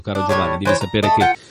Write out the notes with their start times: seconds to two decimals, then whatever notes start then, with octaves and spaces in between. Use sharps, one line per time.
0.15 D4
0.29 A2 F3 G3 C#5
0.65 E3 C5 C#5
0.81 A#5
1.03 A3 A4 D#5
1.20 F4 F#5 G5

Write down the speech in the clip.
Caro Giovanni, devi sapere che